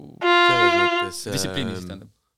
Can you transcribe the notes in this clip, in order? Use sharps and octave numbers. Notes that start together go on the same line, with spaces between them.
F4